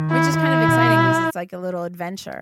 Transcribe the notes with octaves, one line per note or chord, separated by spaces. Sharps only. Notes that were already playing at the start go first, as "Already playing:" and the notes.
Already playing: D#3
E4
E4
B2